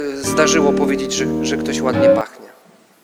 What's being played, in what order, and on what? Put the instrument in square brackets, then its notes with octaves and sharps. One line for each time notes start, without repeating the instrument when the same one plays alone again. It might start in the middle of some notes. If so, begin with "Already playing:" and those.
[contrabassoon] D#1 [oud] G3 G4
[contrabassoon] D#2
[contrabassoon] G#2 [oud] F3 F#3 C#4